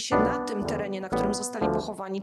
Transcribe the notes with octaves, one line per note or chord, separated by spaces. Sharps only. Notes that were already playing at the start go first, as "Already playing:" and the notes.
B1 A2 G3 B3 D4
E2 D3 G3
A1 A2 G3 B3
D2 D3 F3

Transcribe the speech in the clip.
się na tym terenie, na którym zostali pochowani,